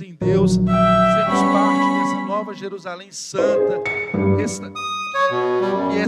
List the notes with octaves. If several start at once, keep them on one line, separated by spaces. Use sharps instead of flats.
A#1 D#3 F#3
E5 G5
G3 B3 C#4 B5
C5
G#4
C#7
G2
D#6
C#5
B2
G3
F#2